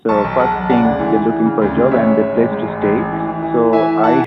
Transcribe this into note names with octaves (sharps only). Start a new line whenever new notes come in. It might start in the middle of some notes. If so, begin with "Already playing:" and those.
B1 A5 C#6
B1
G#3 F#5 A5
B1
C#3 D5 F#5
D2
E3
E3
E3
C#3
D2
C#3
A1 C#5 E5
G#3
G#2
A1
G#2
A1
A1
A1
E3
E3
E3
A3
E3 E5 G#5
E3
E3 F#5 A5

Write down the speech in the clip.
So first thing, they're looking for a job and a place to stay. So I